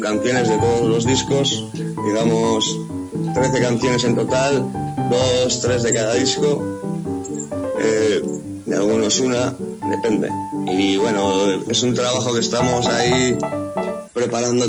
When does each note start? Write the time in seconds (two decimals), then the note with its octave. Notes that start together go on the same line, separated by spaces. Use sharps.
0.12 F#2 C5
0.35 E3 G3 F#5
0.48 A5
0.58 C2 G5
0.82 C3 E3
1.05 C2 A5
1.28 C3 E3
1.51 A2
1.74 E3 A3
1.97 A2 B5
2.20 E3 A3
2.43 F#2 B5
2.66 E3 A3
2.89 F#2
3.12 E3 A3
3.27 G5
3.36 D2 A5
3.58 C3 F#3 A3
3.82 D2 B5
4.05 C3 F#3 A3
4.28 D2 A5
4.51 C3 G3
4.74 D2 G5
4.97 C3 G3 G5
5.14 D5
5.21 C2 E5
5.43 B2 A3
5.66 C2 D5
5.89 B2
5.94 A3
6.13 G2 G4
6.25 G4
6.36 E3 G3 A4
6.59 G2 B4
6.82 E3 G3
7.05 F#2 G4
7.28 D3 A3
7.51 F#2 D5
7.64 C5
7.74 D3 A3 B4
7.87 C5
7.97 G2
8.20 D3 F#3 A3
8.44 G2
8.67 D3 F#3 A3
8.80 C5
8.90 F#2 D5
9.14 F#3 A3
9.36 F#2
9.59 F#3 A3
9.82 G2 A5
10.06 D3 G3
10.29 G2 A5
10.52 D3 G3
10.68 F#5
10.75 F#2 G5
10.97 D3 F#3 A5
11.16 G5
11.21 F#2 A5
11.44 D3 F#3
11.67 A2
11.91 F#3 A3
12.13 A2
12.37 F#3 A3
12.59 E2 E5
12.72 F#5
12.82 D3 F#3 A3 E5
12.99 F#5
13.06 E2
13.12 E5
13.29 D3 F#3 A3
13.43 E5
13.52 G2 D5
13.76 F#3 A3 E5
13.87 D5